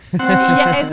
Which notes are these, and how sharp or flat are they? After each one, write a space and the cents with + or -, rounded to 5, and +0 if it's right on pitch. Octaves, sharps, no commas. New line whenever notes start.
C4 +0 F#5 +0